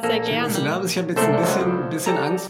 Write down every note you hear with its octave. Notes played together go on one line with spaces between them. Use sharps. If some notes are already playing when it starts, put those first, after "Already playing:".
A#1 A#3 A4
C2 A3 A4 C5 D5
C#2 F#3
F3
G3 A4 A#5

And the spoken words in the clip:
sehr Schön, dass du da gerne. bist. Ich habe jetzt ein bisschen, bisschen Angst,